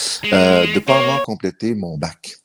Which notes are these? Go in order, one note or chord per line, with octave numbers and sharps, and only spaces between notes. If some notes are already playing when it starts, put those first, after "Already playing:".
G#3
A#3 C#5